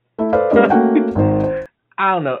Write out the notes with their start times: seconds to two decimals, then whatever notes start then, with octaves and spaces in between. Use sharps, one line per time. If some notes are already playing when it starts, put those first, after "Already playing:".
0.19 A3 E4
0.33 A4 B4 C5 D5 F5
0.51 G3 G#3 C#4 B4 D5 D#5
0.70 A3 A#3 C#4 F#4 F#5 G5
1.15 G#1 D#3 C5
1.44 C5